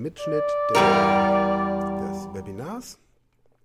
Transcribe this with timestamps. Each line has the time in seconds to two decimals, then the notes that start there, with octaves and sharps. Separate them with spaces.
0.20 D5
0.75 E2 G3 A#4